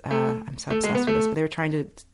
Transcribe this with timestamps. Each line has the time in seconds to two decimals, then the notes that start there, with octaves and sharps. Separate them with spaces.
0.11 A3
0.70 A3
0.84 G#3
0.95 B3
1.07 A3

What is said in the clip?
Uh, I'm so obsessed with this, but they were trying to